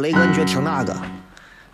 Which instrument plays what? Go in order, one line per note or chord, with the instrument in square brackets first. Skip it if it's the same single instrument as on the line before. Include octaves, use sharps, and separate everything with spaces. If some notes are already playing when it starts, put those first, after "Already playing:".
[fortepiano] F#2 F#6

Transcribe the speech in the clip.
雷哥，你觉得听哪个？